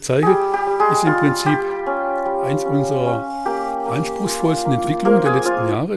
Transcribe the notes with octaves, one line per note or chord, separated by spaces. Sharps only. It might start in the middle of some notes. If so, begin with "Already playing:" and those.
G3 G4 G#4
G4
G3
G#3 G#4
G3 F4
G3 G4
C#4
G3
C#4
C#4
A#3 G4
A#3
F4
A#3
F3 A#3 A#4
G#4 G#5
F3 F4 F5